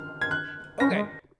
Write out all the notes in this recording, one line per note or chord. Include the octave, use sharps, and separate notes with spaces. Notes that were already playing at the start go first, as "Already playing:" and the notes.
Already playing: F6
G#6
F#6
C#4 A#6
F#3
G#3